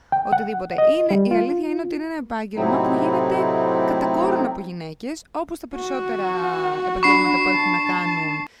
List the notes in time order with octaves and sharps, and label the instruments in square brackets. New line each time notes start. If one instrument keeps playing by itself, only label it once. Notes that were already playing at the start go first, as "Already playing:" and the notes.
[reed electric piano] G5
F#5
D#5
G3
F4
[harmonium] A2 C3 F#3 C4 D#4 E4
[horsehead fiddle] F#4
[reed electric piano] D4 B5 [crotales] C#6 C7
[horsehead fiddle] A5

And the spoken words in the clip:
οτιδήποτε. Είναι, η αλήθεια είναι ότι είναι ένα επάγγελμα που γίνεται κατακόρων από γυναίκες, όπως τα περισσότερα επαγγέλματα που έχουν να κάνουν